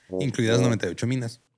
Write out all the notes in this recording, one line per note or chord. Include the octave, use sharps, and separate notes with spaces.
F#2
F#2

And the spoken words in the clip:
incluidas 98 minas.